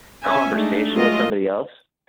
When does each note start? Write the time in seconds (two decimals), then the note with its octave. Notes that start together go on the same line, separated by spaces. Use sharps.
0.23 C#4 E5 G#5
0.53 G#3 A3 D4 D#4
0.92 F#3 G#3 A3 F4 A#4 D#5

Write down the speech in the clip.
conversation with somebody else,